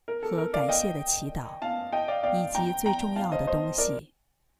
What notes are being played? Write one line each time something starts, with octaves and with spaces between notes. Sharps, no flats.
A#4
A4
A#4
D5 F5
D#5 G5
F5 A5
D#5 G5
D5 F5
D5 F5
G5 A#5
G5 A#5
F5 A5
C5 D#5
C5 D#5
A#4 D5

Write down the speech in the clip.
和感谢的祈祷，以及最重要的东西。